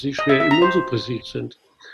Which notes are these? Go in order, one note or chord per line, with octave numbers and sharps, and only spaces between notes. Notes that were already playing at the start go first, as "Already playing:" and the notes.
D#5
E5
E5
A#5
C5